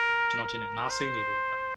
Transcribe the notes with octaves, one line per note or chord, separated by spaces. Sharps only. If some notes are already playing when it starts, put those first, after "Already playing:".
Already playing: A#4
A#4
C5